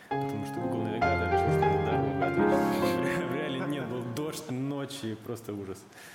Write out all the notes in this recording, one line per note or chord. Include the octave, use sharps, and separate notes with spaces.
C#3 G#4 G#5
F3 C4
F2 F4 F5
G4 G5
D#3 G3
G#4 G#5
C#3 G4 G5
F4 F5
F3 G#3 D#4 G#4
C#4 C#5
F3 C4 C5